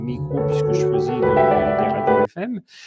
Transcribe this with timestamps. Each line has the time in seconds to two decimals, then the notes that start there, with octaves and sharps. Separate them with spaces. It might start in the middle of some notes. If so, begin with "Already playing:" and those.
Already playing: C#3 F#3
0.08 D2
0.30 B4
0.37 D2 A4 C#5
0.51 A4 C#5
0.66 A3 F#4
0.80 F#4
0.93 A3 G4
1.08 F#4 A4
1.22 C#2 G4 B4
1.37 E5 G5
1.50 C#2 D5 F#5
1.78 A3 G4
2.07 A3 G4 B4